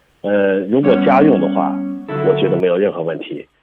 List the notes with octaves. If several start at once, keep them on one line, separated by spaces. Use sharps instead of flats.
G3 B3 C#4 C#5
D3 F#3 E4 A4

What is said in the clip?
呃，如果家用的话，我觉得没有任何问题。